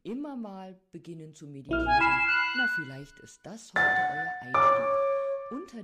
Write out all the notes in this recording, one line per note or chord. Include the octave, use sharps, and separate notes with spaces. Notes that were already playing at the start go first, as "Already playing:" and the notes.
A#1 E4 F6
G#5
B5 F6 C7 E7
F#6
F#5 A6
C#5 D6